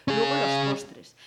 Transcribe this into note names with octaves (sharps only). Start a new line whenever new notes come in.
C#4 G#4